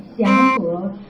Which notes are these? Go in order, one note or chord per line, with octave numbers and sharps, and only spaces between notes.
C4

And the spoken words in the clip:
祥和，